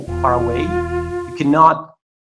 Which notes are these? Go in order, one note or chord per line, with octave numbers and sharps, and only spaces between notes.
E1 E2 F4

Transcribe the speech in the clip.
far away, you cannot